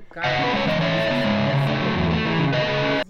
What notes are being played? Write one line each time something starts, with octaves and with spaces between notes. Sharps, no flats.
C#3 D#5 F#5
C#4 B4
G#3 C#5
E3 D#5
A2 C#5 E5
A2
B3
G#3
C#3
C#3
A3
F#3
E2
A3
E3
C#3
C#3 B4 D#5
C#3
C#4